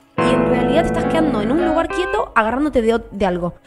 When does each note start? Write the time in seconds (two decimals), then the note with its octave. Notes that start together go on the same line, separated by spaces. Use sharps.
0.18 A#2 E3 F#3 A3 B3 C6
0.54 B6
1.02 C4 C#4
1.59 C#4 D#5 F#5
1.90 G4 C5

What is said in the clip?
y en realidad te estás quedando en un lugar quieto agarrándote de, algo.